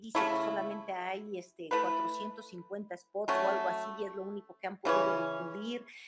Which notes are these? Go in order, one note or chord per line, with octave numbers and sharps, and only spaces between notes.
C#3 A3 E4
A3 E4 B4
F#3 A3 C#4
C#3 E3 C#4